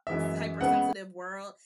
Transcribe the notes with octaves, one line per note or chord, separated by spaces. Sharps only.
F#2 E3 G#3 E5
C#3 G#3 B3 F#5